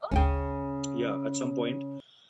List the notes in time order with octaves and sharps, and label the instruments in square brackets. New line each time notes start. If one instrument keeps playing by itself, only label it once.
[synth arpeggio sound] G1 D2 G5 [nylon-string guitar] C#3 C#4